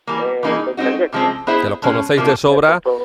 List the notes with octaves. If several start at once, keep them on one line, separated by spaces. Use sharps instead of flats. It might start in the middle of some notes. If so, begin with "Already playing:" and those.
E3 G3 A#3
E3 G3 A#3 D#4 G#4
G#3 C4 D#4 F#4
C3 F3 G#3 C4
B3 E4 G#4 C5 E5
B2 G#3 C#4
C3 F3 A#3